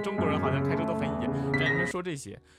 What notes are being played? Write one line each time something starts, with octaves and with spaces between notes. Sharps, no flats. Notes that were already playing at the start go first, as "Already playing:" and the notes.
Already playing: G#3 B6
F#2
C#3
A3
E2
C#3
C#3 B6
A#6